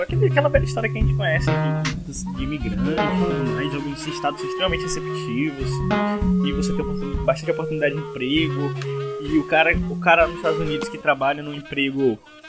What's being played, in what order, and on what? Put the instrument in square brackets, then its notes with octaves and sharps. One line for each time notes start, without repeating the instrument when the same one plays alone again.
[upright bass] C3 [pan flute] F#4
[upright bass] C#3
C#3
C#3
D#3
F3
F#3
G#3
F#3
F#3
[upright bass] F3 [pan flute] A#4
[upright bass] G#3
F#3
[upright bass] F3 [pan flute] G#4
[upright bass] D#3
[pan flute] F#4
F4
D#4
D#4
F4
F#4
[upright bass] D#3
[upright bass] C#3 [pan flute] F#4
[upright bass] F#3
G#3
[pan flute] G#4
[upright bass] F#3
F#3
F#3
D#3
[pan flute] A#4
G#4
[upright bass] C#3 [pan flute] F#4
[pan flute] F#4
G#4
G#4
[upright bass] D#3 [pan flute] F#4
[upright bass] F3
[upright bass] G#3 [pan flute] F4
[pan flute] G#4
A#4